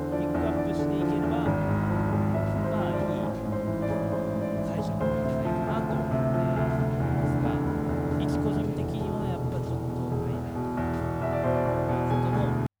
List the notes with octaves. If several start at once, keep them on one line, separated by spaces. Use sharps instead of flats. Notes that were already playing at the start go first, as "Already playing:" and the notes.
Already playing: E2 D3 C5
F3 D5
E2
E2 D5
D3
F3
E2
G#1
G#2
F3
G#1
G#1 E5
G#2
C5
F3
D5
G#1
A1 C5
G#2
C5
E3
D5
A1
A1 C5
G#2
D5
E3
A1
D2 C5
C3
F3
D2
D2
C3
F3
D2
F1
E2
D3
F1
F1
E2
D3
F1
E1
E2
B2
E1
E1
E2
B2
E1
E2
B2
E2
B2
E2 E5
D5
B2 C5
D5
E2
B2
E1 G#5
D2